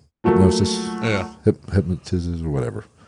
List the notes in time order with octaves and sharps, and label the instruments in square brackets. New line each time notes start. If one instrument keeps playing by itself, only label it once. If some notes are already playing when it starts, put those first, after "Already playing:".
[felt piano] F3 F#3 A3 A#3 F#4